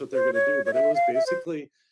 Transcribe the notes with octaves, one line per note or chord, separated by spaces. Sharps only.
C5
C#5
C#5
E5
F5
E5
C5